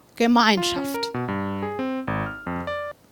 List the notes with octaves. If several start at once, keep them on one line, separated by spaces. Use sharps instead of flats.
F4
C#4
A#4
B2
G2
G#4
C4
G#1
F6
F2
D5